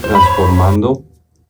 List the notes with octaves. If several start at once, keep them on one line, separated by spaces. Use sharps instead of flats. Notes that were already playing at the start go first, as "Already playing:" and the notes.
C5
B5
C#5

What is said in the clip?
transformando